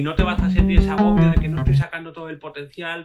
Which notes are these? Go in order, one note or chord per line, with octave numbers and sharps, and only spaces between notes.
G#3
F#3
G3
G3
G#3
E3
D#3
C3
C#3